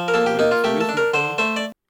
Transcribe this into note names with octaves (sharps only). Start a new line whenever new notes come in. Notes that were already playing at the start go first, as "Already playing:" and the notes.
Already playing: F3
A#4
A#3 A4
G4
A#3 D#4
F4
A3 G4
A4
D4
A#4
D3 C5
A3 C5
D5